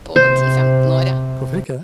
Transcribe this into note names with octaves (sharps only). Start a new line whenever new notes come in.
C3 C5